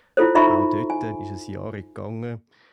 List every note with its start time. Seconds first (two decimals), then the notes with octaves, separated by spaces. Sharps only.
0.17 E4 F4 A4 C5
0.35 D#4 F4 E5 A#5 B5 C#6
0.90 G#5